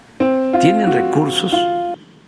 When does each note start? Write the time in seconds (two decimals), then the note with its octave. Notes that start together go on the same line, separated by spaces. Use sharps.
0.20 C4
0.53 F4
0.87 F#4
1.52 F4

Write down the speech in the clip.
tienen recursos